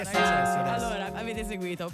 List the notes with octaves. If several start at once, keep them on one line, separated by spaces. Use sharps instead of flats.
F#3 F4 G#4 F5 G5 G#5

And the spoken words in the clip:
è ragazzi, successo adesso? Allora, avete seguito